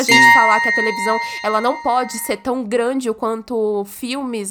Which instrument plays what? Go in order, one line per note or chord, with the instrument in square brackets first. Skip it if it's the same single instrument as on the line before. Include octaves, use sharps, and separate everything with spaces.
[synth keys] A#5 C7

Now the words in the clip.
a gente falar que a televisão ela não pode ser tão grande o quanto filmes,